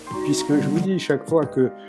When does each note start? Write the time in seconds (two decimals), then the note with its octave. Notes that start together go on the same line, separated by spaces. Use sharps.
0.13 D#4 F#4
0.50 D3 G3 B3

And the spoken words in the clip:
Puisque je vous dis, chaque fois que